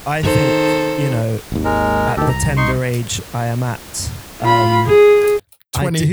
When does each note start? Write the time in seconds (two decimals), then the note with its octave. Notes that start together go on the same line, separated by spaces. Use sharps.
0.23 D#3 A4 C5
1.52 G#1 D#2
1.65 G#3 A#4
2.17 D2 D#3 G4 A4
2.29 C2 A#5
2.57 D#4 C6 C#6
4.41 F4 B5
4.86 G#4